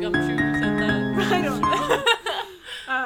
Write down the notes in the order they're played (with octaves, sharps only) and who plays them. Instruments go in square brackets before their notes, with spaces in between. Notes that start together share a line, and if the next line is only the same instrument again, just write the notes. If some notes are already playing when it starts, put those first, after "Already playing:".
Already playing: [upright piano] F3
[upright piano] D2 [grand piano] G#6
[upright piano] D2 [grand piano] A#6
[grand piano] A#6
[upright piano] G#3 [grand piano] G#6
[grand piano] A#6
[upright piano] C3 [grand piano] G#6
[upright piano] G#3
D2
[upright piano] D2 [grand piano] C6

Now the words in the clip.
Gumshoe who said that? I don't know.